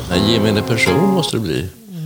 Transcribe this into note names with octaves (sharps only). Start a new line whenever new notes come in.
E2 B2 C4 C5
C#3 A#3 C#4 F4 G#4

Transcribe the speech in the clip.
Nej, gemene person måste det bli.